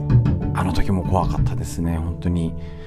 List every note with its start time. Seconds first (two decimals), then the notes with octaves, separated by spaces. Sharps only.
0.10 B2
0.25 F2
0.42 F#2
1.05 F#2
1.22 C#3
1.26 D#3
1.37 B2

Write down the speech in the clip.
あの時も怖かったですね。本当に。